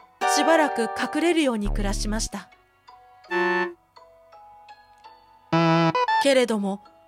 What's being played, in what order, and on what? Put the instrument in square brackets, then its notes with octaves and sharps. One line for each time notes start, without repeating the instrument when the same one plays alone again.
[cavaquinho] G4 A#4 D5 F#5
[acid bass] D1
[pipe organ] F#3 A5 [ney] F4
[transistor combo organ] E3
B4
A5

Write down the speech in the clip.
しばらく隠れるように暮らしました。けれども、